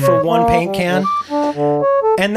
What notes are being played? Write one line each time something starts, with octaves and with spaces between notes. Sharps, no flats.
C#5
A#3
G3
D3
D6
D4
D3
C#5
A4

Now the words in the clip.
for one paint can. And